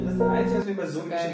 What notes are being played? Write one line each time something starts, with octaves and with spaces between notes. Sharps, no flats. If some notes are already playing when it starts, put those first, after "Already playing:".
Already playing: B2 F#3
A#4